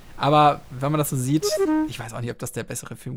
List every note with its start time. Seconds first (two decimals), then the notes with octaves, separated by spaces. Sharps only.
1.42 G#4
1.50 D#5
1.58 G4
1.66 D#4